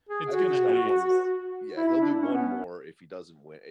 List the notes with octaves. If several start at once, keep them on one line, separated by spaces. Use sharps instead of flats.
G#4
F#4
E4
E4
D4
C#4
B3